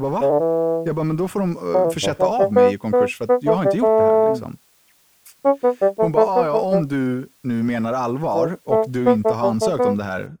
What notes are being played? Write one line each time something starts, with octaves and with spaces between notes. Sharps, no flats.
C#3
D3
E3
F#3
E3
G2
F#3
G3
B3
B3
B3
A3
G3
A3
C#4
B3
G3
A3
A3
B3
A3
G3
E3
A3
B3
A3
G3
A3
B3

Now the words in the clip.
bara, va? Jag bara, men då får de uh, försätta av mig i konkurs, för att jag har inte gjort det här. Liksom. Hon bara, ah, ja, om du nu menar allvar och du inte har ansökt om det här